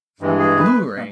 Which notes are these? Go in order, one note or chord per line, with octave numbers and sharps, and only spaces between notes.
G2 E3 G#3
G#4
B4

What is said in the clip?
not the blue Not range.